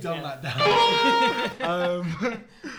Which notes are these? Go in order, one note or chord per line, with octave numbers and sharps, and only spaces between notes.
D5
G#4
B4
A#4